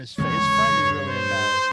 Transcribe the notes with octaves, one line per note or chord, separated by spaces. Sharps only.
E2 C#3 G#3 C#5
G2
C5